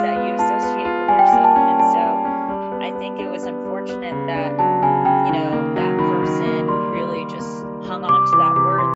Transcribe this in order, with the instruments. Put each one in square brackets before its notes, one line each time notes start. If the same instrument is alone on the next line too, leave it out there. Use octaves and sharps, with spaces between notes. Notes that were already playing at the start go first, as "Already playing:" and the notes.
Already playing: [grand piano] G#3 F4 [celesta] F5
[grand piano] B3
[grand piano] F4 [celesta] A5
[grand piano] B3
F4
[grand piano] G3 [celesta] G#5
[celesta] G5
G#5
[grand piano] A#3
[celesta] A5
[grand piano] C#4
[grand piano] G3 [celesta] A5
[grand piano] G3
C#4
G3
B3
B3
D4
B3
G3
B3
C#3
D4
[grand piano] F#3 [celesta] A5
[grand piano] C#3 [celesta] G#5
[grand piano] C#3 [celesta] G5
[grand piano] D#3
A#3
F#3
[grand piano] D#3 [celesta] B5
[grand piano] D#3
A#3
[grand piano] G3 [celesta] C6
[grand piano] G3
G3
A#3
G3
G3
[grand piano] C3 [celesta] D6
[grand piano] E3 [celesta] D6
[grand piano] C3 [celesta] D6
[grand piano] E3 [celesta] C6